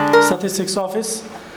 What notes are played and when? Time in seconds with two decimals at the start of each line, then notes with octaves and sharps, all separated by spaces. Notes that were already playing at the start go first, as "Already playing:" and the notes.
Already playing: D3 G#3 D4
0.13 A#4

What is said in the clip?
Statistics Office